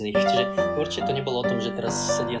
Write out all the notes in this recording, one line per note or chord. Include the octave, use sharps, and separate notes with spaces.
G3 D5
F5
D5
F2 D5
G3 F5
G3 D5
G1
D5